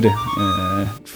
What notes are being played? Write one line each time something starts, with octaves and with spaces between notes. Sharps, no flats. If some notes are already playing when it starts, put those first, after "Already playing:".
A#5
D6
C#6
D#6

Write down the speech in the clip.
det. Øh,